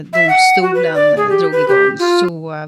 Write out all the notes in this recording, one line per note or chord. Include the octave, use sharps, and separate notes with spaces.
E5
F#5
F#4
B4
D5
G#4
G4
B4
G4
F4